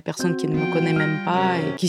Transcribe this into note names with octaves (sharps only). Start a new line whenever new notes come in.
C4 F#4 G6
F3 B3 F4 G5
G3 F6 A#6
F#2 C3 C#4